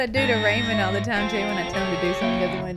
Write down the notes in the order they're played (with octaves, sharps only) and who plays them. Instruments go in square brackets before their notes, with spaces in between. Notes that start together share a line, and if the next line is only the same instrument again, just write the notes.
[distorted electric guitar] G#2 [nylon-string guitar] D4 A#4 [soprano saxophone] A5 [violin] A#6
[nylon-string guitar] E5 [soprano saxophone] C#6
[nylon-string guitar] F3 G#5 [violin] A3 F7 [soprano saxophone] F4 [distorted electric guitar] C5 G5
[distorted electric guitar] G4 E5 [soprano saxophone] C#5
[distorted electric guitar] C#2 G5 [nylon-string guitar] A#3 E4 E5